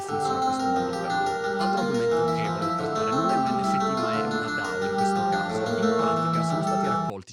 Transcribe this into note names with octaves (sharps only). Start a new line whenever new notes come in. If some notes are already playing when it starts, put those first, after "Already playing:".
Already playing: G4
D3
C4
C4
A#4
F3
G4
D4
A#4
G3
F4
A#3
A#4
E3
E4
F3
E4
D3
A3
C4
G4
G3
E4
A3
F4
D3
D4
D4
A#4
G3
G4
F3
D4
A2
A#3
A3
E3
E3
E4
G3
A4
E3